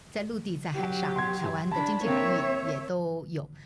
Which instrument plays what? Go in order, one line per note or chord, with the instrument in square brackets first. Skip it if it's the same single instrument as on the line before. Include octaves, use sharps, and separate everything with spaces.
[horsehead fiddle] F#3 G4
[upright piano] C6 G#6
[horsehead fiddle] D4 B5 [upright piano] A5
[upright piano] A#3 C4 [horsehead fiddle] C#5 E5